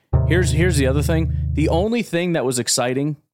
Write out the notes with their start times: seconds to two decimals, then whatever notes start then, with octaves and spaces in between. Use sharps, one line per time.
0.13 D#2 A2 C3 D#3